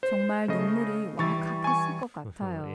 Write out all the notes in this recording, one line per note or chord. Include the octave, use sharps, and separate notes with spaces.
C5
C#3 A3 D#5
E3 G3 C#6 A6
G#5 C#6